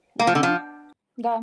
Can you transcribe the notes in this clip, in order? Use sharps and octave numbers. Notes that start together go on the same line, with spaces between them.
A#3
F3
D3
F3